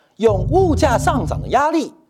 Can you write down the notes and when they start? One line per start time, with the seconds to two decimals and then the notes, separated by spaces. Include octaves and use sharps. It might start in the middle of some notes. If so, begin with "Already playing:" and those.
0.28 G#1 D2 B2
0.57 A1 E2 E3 F3
0.78 D#1 G#1 D2 C4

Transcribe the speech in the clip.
用物价上涨的压力